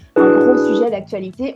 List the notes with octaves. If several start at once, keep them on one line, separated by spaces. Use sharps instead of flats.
D4 E4 F#4 G#4 B4